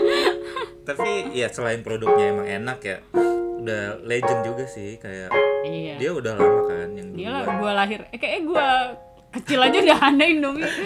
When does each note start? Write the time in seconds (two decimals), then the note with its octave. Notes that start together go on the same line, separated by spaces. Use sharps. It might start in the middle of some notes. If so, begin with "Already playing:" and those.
Already playing: F4 G#4 C#5
0.99 A#4 F5 C6
2.06 G#4 C#5 G5 C#6
3.14 F4 A#4 F5
4.23 A#4 C#5 G5 C#6
5.31 G#4 C#5 G#5 C6
6.39 C#4 G#4 C5 G5 C#6
7.46 C5 F5 G#5 C#6
8.55 C5 F5 G#5
9.63 D#4 A#4 F5